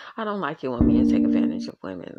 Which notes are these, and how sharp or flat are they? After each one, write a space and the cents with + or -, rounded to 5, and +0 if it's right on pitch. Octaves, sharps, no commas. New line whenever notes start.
A#3 +0 D4 +0